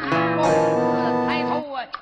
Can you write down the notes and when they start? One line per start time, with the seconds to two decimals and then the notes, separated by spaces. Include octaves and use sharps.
0.12 A#2 E3
0.43 D#3 F3 C#4 G#5 A5
0.74 B3 A5